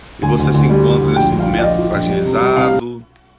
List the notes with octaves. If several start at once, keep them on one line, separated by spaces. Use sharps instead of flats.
D2 G#5
D2
D2
G3
D2
D2
A#1 G5
A#1
F5
F3
D5
A#1 D#5
F3
A#1
G3
C3
G3
C3 F5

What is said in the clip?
e você se encontra nesse momento fragilizado,